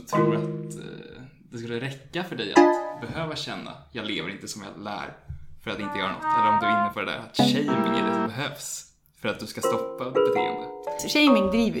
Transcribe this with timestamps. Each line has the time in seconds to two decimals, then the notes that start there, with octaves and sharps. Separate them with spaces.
0.13 D#3 G#3 E4 F4 A#4
2.56 D4 F4 D#5 G#5 A5 B5
5.79 D4
6.19 D#4
6.59 F4
7.39 C#3 G#3 B3
7.68 G3 A#3 E4
9.63 C#4 F4 A#4 C5 C6
10.15 D4 F4 G#4 A#4 B4 B5
10.36 F#5 A#5 B5
10.87 D5 A5
11.27 C#5 A#5 C#6 D#6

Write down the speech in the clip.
tror att eh, det skulle räcka för dig att behöva känna jag lever inte som jag lär för att inte göra något. Eller om du är inne på det där att shaming är det som behövs för att du ska stoppa ett beteende. Shaming driver